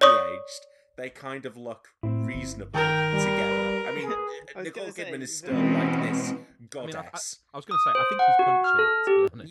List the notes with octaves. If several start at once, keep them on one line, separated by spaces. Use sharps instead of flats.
C#5 D5 C#6 D#6
A2 C4 E4
G1
D#3 A#4 G5
G3
B4
G#4
B2 E3 G#3 C4 C#4
D#6
C5
F#5
F#4
F6
A4
G4